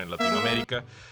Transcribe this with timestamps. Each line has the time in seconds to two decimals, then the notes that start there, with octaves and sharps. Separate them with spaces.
0.20 A#3 E5
0.31 G#3
0.43 A#3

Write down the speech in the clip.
en Latinoamérica.